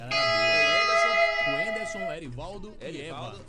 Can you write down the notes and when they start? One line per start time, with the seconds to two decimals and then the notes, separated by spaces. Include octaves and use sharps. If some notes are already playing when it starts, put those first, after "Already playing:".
0.12 G#4 E5